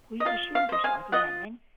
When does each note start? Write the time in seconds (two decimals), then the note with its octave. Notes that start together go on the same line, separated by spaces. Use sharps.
0.20 D#5
0.25 F4 F5
0.55 F5
0.69 C5 D#5
0.84 F5 G#5
1.12 F4 D#5 F#5